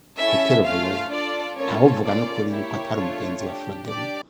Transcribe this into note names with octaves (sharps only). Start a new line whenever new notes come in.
C#4 E4 A4 E5
A3 C#4 F4 F5
D4 F4 A4 D5
A#3 C#4 F4 A4 C#5
A#3 C#4 F4 A4 D5
A#3 E4 G4 C#5
A3 D4 F4 A4
D4 G4
D4 G4 D5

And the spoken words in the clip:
petero buyoya. Ntawuvuga n'ukuri yuko atari umugenzi wa forodebu